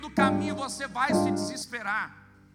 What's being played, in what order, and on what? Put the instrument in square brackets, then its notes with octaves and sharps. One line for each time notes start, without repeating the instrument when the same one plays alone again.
[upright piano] G#2 G3 D4 F4
G#2 G3 D4 F4